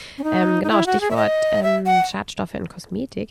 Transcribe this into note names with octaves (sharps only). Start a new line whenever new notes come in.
C#4
D#4
D#4
E4
F#4
G#4
E5
D#5
E5
F#5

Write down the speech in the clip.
Ähm, genau, Stichwort ähm, Schadstoffe in Kosmetik.